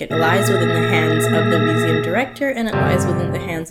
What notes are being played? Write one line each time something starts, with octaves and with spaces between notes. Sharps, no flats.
A#2 G#4 E5 A#6
G1 F2 C3 G3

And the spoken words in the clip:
It lies within the hands of the museum director and it lies within the hands